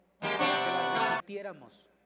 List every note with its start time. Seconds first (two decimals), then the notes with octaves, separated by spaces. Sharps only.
0.22 F#2 G#3 A#3 G4
0.39 C3 B3 C4 D4 F#5 C#6
0.95 A3 B3